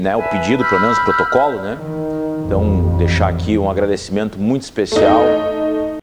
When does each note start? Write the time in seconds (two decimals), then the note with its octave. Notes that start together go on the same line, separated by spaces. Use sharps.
0.16 B4 E5 G#5 A5
0.59 B5 E6 F6 G6
1.75 D#3
2.44 A1 F2
4.92 A3 D#4